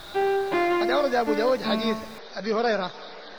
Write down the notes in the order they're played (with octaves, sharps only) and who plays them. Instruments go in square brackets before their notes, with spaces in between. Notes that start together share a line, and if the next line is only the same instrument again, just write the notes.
[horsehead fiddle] G4
F4
D4
A3